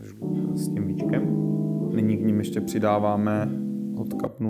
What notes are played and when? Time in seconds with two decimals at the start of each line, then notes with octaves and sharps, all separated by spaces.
0.21 D#3 F#3 A3 D4
1.00 D#3 G#3 C#4 E4 G#4
1.78 F#3 A#3 C#4 F4 A4
2.55 G3 C4 E4
3.33 C#3 E3 G#3 B3
4.11 C4 D#4 F#4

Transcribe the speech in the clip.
s tím víčkem. Nyní k ním ještě přidáváme hotcup